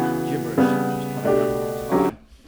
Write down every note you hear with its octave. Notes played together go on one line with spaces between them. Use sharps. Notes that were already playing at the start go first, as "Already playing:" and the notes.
Already playing: C#3 E3 B3 F#4
C#3 G3 B3
B2 A3 D4 G4
D3 F#3 C#4 G4